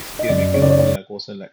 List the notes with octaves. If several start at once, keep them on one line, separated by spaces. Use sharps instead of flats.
D#5
F#2 D5
C#3 C#5
D5
C#5
D5